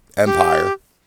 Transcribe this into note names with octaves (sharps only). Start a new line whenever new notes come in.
G4